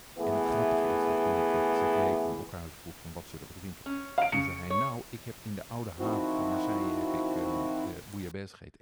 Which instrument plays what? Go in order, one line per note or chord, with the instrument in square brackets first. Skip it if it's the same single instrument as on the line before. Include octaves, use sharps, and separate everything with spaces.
[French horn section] E3 A3 B3 G#4
[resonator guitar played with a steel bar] C#4
[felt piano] F5 D7
[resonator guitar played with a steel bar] C#3 [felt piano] C#7
[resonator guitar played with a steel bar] C#5
[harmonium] D#3 F3 C4 E4 F#4